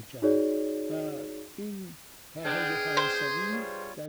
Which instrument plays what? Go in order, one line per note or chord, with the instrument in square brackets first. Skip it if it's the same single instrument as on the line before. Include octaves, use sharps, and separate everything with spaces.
[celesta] D#4 F#4 G#4 C#5 D5
[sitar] G#3 B3 D4 [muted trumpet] G#4 [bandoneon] G5 F6 G6
[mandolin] C5
[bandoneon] G3 F4 C#5